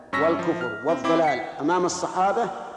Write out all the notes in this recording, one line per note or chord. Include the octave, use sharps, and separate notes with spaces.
G2 C#4 C#6 E6 A#6 B6
F3
F6
C4
C4 E4 D6
B6 C#7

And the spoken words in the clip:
والكفر والضلال أمام الصحابة